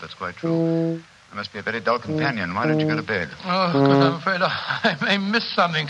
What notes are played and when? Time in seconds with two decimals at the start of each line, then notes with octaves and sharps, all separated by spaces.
0.43 E3
2.08 D#3
2.64 D#3
3.74 C#3